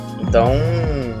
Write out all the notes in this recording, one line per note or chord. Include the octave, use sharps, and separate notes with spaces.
F#3
G2
F#3
B2
A#2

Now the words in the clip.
Então